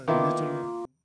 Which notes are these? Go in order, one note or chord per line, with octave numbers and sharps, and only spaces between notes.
D#3 A#3 B3 E4 F4 D6